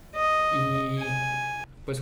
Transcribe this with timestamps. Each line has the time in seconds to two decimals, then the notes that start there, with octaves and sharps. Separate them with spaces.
0.16 D#5
0.99 G#5